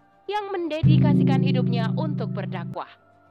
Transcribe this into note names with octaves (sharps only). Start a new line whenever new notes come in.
C3 D#3 F#3